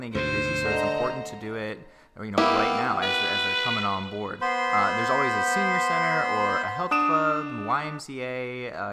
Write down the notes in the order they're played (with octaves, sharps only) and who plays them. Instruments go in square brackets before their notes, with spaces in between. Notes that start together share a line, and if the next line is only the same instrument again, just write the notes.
[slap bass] D2 G#2 B2 [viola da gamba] C5
[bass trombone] D3 [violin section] D#5 A#5
[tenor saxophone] A#3 [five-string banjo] B3 E4 G4
[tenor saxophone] B4
[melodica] B3 C5 B5 C6
[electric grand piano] D4 D#6 D7 E7